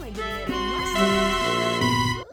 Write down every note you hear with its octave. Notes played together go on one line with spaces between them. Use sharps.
A4 E5
C4 F#4 C6
G3 E5
A#1
G1 A#2 B3 B5